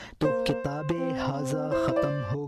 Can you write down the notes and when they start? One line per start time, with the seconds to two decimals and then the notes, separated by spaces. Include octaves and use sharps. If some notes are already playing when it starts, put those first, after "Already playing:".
0.24 A#3 C5
0.98 C4
1.34 C4
1.71 E4 C5
1.96 D5